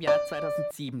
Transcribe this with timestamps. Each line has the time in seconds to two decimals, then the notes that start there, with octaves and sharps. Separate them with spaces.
0.07 D5